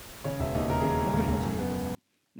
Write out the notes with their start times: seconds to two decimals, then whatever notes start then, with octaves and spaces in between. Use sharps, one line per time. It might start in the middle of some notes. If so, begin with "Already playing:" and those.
0.24 C#3 C#5
0.40 E1 E5
0.55 D#2 D#5
0.70 C#3 A#4
0.80 G#4
0.84 C#3 A#4
0.99 G#3
1.14 C#3
1.28 E1
1.43 F#2
1.59 B3